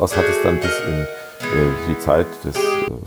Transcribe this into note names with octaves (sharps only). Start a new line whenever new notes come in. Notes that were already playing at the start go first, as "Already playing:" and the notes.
A3 F#4 G#4 D5
A#4 D#5 F#5
E3 G#3 B3
G#3 G4